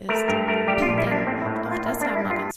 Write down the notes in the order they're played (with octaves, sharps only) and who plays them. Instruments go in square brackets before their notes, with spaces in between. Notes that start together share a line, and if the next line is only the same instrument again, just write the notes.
[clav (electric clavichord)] A3 A#4
G2 A#4
A3 A#4
G3 G4
F4
A#1
E4
A#3 D4
A2 C4
E4
A2
E4
A#3
F4
A#3 E4
D4
A#3
E4
G2 F4